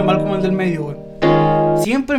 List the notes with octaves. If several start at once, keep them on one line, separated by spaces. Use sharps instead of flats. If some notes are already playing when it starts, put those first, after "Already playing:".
Already playing: D#3 G3 A#3
D#3 G#3 C#4 F4